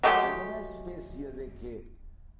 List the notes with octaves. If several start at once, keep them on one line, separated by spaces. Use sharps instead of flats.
F#3 G#3 A3 G4